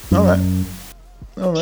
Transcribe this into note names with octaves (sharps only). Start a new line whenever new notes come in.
F#2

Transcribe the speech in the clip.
All right. All right.